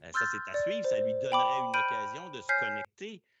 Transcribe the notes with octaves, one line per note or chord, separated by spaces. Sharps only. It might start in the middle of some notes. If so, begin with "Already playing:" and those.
C6 E6 F6 G6 A6
D5
C5
G5 B5 D6
B5 F6 G6 D7 D#7
C#5 G#5 F6 G6 B6 C7